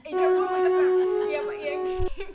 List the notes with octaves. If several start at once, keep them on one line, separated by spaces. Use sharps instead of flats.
F#4
F#4
G#4
F#4